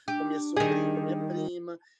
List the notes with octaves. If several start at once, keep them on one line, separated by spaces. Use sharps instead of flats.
D4 G4
D#3 G3 G#4